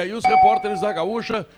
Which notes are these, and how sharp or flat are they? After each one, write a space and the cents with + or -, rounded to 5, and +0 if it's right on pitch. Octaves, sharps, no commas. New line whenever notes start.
F#5 +30